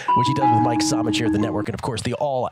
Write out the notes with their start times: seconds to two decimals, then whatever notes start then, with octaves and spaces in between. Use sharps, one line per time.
0.08 F#4 B5
0.26 D#4
0.42 D#4 G#5
0.58 D#4
0.76 D#4
0.92 D#4
1.08 D#4
1.26 D#4
1.41 F#4